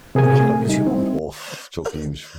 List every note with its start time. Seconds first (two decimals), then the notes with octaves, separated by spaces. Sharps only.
0.15 C3 G#4 A#4 G#5
0.43 A3
0.67 G3 D#4
0.87 C4 E4